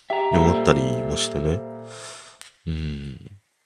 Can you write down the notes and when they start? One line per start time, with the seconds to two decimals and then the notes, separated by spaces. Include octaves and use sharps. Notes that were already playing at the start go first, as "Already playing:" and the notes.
0.10 G4 E5 A#5
0.34 A#2 G3 A4 C5 E5 A#5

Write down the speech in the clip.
思ったりもしてね。うん、